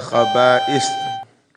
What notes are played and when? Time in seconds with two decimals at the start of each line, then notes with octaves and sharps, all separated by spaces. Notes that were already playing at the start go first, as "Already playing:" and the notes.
0.14 G5